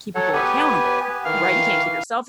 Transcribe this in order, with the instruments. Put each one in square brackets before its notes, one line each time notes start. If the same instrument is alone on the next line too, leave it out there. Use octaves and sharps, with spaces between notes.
[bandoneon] F#3 A4 C#5 F#5
B3 G4 B4 G#5
D#3 E3 F5 F6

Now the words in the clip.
keep people accountable, mm-hmm. right? You mm-hmm. can't keep yourself